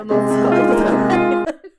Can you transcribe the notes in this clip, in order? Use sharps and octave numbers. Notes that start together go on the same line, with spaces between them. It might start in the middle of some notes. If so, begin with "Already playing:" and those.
C3 G#3
C3
F4
A#3
C3
F4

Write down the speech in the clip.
Eu não discordo também.